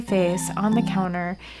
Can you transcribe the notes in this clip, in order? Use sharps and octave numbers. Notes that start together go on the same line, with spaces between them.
E3 G3 C4 A#5
A5
A#5
A5
E3 G3 C4 A5
G5